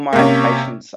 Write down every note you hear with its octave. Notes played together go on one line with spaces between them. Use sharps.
C3 A#3 C#4